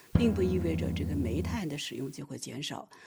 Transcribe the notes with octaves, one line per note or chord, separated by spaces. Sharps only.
E2 G2 E3 A#3